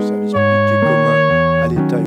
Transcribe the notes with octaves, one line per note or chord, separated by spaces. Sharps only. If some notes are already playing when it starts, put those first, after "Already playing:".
Already playing: G#3 B3 D#4
G#2 C#5
D#3 A#3
E2
D#3 F#3 C#4